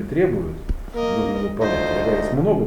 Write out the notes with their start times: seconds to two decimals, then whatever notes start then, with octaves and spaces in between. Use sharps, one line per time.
0.95 A#3 A#4 D#5
1.61 D2 D#4 F4 C5 D#5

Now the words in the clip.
и требует, нужно выполнять. А когда есть много,